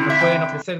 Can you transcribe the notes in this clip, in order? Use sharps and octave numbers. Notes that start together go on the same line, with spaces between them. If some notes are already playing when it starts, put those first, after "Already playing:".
Already playing: D3 C4 E4
E5
G5